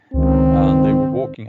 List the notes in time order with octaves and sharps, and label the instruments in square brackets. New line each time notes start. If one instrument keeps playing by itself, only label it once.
[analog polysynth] C#2 D#3 [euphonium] C4